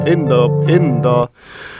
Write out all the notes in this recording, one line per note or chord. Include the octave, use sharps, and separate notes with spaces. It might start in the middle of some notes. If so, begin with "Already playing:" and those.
Already playing: G2 D3 F3 A4
A4
D2 C3 E3 F4
F4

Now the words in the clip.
enda, enda